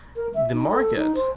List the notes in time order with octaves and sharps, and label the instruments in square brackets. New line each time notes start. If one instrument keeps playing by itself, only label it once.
[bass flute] A#4
E5
D#4
A4
D#4
C5